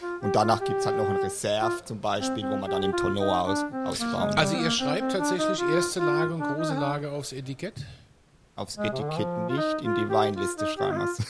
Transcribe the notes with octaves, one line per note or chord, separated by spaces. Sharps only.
F4
G4
F4
G4
F4
C4
C4
G4
G4
F4
D#4
D4
C4
A#3
A#3
G#3
G3
C4
A#3
C4
C4
D4
D#4
F4
F4
D4
D#4
C4
D4
G#3
C3
D3
D#3
F3
F4
D#4
F4
G4
F4
D#4
G4
D#4
F4